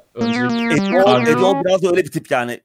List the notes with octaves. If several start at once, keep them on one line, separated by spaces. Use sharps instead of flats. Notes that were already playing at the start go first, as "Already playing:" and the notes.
A#3
B3
A#3
G3
B3
B3
A#3
B3
C#4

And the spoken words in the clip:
Öncelik Hall, Eddie Hall biraz da öyle bir tip yani.